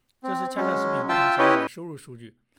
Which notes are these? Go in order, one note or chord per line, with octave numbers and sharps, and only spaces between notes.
C4
F#3 G#3 C#4
F4 E5 G5 A5 E6
C#4 E4 G4 B4 C#5 D#5